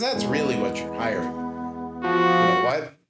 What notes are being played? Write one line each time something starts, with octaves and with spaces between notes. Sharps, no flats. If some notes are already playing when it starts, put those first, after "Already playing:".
E2 G#3 B3 B4
F3 F#4